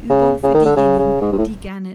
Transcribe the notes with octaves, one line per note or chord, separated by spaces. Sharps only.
C#3
C#3
D#3
D3
C#3
C#3
G#2
G2
A2